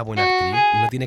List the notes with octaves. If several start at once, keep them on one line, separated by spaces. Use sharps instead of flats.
F#4
G#4